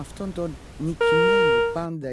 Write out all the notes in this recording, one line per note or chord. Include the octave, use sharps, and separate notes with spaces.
A#4